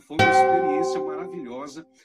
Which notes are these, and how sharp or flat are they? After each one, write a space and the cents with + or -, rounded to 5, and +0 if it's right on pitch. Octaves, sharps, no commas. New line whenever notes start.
C4 +0 G4 -45